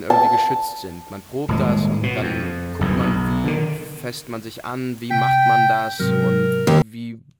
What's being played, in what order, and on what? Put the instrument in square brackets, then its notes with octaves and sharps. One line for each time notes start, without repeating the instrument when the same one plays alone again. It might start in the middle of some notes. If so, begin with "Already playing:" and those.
[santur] A5
[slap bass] D#1 A2 G#3
B2
F2
F#1 B1 E2 G2
B1
D3 D#3
[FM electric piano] C3 B6 [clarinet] G5
[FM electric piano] G#2 C3 F#3 [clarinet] A#4
[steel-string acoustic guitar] D#2